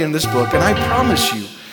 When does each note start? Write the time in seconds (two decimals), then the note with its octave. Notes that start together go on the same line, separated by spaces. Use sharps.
0.23 A2 G4 F#5
0.53 E2 G2 D3 C5
0.77 A#3